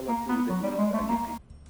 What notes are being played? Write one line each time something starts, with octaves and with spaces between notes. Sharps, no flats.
A#3
B3
F#3
G3
G#3
A3
A#3